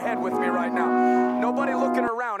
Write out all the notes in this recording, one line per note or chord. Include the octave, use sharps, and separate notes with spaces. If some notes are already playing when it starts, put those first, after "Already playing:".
Already playing: A#2 F#3 B3 D#4
A#2 F#3 B3 D#4 G#4
B2 G#3 B3 D#4 F#4
B2 G#3 B3 D#4
B2 G#3 D#4 F4 G#4